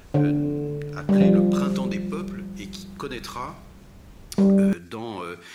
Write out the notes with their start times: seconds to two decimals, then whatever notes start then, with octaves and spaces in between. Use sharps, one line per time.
0.14 D3
1.09 G3
1.20 F3
4.38 G3